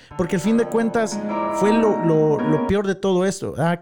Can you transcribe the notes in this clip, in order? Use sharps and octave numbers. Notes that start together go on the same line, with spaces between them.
D3
F2
G#2 G#3 G#4
E4 C5 D5 E5 A#5 D6
B2 A3 D#4 A#5
A#3 B3 C#4 G4 G#4 A#4